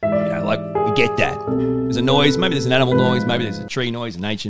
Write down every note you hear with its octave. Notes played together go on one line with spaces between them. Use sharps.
G#2 E3 E5
D5
E5
G#4
C2 B2 A4
B4
A4
G#2 F3 B4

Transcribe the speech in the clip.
you know, like we get that. There's a noise, maybe there's an animal noise, maybe there's a tree noise, a nature